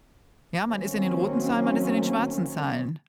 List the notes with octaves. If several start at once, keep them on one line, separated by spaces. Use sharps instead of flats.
D#3 F#3 A#3 C4 C#4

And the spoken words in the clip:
Ja, man ist in den roten Zahlen, man ist in den schwarzen Zahlen.